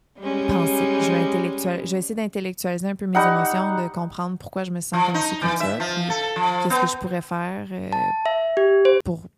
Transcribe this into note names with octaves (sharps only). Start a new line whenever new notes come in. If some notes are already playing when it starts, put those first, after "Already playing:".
G3 G#3 C#4
G3 D#4 F#5
F3
D#4
E3
E5
F3
A4
F3
B3
A5
E5
G4
C5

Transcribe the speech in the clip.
penser. Je vais, intellectuel... je vais essayer d'intellectualiser un peu mes émotions, de comprendre pourquoi je me sens comme ci, comme ça, puis qu'est-ce que je pourrais faire euh, pour